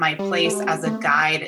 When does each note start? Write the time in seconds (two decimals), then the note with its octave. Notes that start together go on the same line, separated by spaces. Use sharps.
0.19 G3 G4
0.32 G4
0.41 A3 F#4
0.52 G#3
0.64 C4
0.86 A3 A#3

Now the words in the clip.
my place as a guide